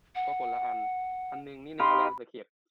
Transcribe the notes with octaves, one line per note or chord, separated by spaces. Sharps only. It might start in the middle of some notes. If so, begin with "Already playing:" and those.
F#5
D#4 G4 F5 B5 C6